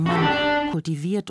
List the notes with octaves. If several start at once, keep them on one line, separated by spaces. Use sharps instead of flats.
F#4
A4
G4
D4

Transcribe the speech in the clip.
Mann, kultiviert